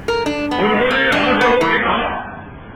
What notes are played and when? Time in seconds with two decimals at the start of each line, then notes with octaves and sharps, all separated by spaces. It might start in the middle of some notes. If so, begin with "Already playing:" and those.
0.08 A#4
0.26 D4
0.51 B3
0.91 A#3
1.12 D4
1.41 B3
1.61 E3